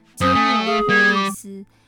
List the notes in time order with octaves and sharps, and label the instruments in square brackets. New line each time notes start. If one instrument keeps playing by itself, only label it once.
[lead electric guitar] F#2 [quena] C5 [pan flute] D#6
[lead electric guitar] A3 [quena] G#5
[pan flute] G#4 [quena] F5
[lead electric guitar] G3 [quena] G#6
[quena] D6